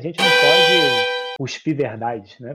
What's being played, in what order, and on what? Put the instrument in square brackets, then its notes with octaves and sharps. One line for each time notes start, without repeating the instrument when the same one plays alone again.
[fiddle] B4 G5